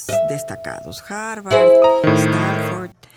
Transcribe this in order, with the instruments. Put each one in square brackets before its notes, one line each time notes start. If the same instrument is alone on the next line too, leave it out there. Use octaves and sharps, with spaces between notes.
[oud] D#5 E5
E4 G#4 C5
[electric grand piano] A#5 D#6
A2 D#3